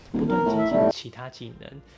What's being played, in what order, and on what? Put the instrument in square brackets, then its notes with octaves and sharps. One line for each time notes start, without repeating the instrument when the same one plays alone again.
[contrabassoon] D#1
[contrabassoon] B1 [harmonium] A#4
[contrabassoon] A2
[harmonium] E5
[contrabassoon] B1 [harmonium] A2 G3 A3